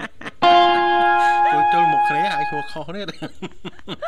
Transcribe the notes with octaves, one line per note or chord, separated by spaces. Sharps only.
F4 G#5